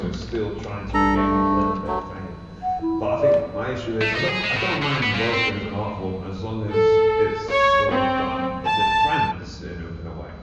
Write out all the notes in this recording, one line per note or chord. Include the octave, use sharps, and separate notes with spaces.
G2 A4 A#5
A3
F#3 A3
F#5
E4
D#5
D5
A3
D#4
G#4
G#3
A2
D3
B3
A#2
C4
A4
C#5
C4
A5